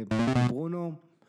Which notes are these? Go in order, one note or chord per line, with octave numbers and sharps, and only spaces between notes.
A2
A#2
C3
B2